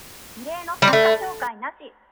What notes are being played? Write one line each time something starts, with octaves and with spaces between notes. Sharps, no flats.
G3
C4
A3